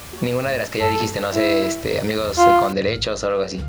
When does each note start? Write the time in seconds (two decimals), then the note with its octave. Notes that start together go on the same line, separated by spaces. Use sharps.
0.81 A4
1.33 E4
2.38 F4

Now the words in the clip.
Ninguna de las que ya dijiste, no sé, este, amigos con derechos o algo así.